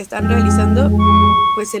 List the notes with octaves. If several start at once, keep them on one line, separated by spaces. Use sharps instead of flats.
F2 G#3 C4
C#6